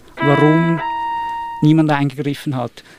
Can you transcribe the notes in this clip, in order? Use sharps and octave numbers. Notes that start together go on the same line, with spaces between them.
E4
A#5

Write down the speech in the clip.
warum niemand eingegriffen hat.